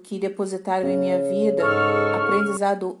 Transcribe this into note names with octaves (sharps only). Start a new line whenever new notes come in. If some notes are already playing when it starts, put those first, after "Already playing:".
C#3
G#2 A4 C#6 F6